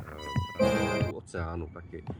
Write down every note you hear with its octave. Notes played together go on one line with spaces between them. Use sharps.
B5
C2 A2 G#3 C5 D7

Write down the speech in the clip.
právě u oceánu taky.